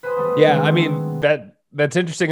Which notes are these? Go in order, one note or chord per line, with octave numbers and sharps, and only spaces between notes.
B4 C5 G#5 B5 C6 D#6
G3 A3 B3
D#3 F#3 G#3 C4 D4